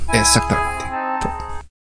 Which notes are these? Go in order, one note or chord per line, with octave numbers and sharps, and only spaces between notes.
E4 G#5
G#4
G#5
C4
D#4 A5
G#4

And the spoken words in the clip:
Exactamente.